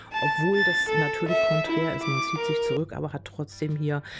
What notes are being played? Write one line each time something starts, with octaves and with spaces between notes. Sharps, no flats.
A5
A6
A4
E5
E4
D6
A#4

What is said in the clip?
obwohl das natürlich konträr ist. Man zieht sich zurück, aber hat trotzdem hier